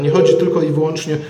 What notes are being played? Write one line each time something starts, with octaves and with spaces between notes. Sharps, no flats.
A#4
G4
B4
F#4
F4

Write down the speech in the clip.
nie chodzi tylko i wyłącznie